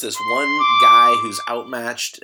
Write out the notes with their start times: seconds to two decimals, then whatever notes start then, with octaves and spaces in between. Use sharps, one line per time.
0.17 C6
0.60 D6